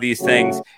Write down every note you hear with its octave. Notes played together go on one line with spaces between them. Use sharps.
C#3 F#3 A3 C#4 F#4